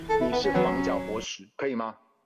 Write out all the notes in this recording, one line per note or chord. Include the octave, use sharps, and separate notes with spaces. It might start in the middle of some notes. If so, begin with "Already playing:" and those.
Already playing: E3
A4
E4
B3
C#4
F#3 B3
C#4